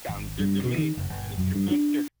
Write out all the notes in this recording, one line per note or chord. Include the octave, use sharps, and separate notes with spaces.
G#1
G2
B2
D#3
F#1
G1
F#2
G2
D4